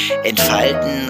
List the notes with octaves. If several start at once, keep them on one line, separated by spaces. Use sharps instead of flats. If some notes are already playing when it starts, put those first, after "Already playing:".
Already playing: G#2 D#3
C#5
E2 D#3 E5
D#5
C#5
D#5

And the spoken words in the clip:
entfalten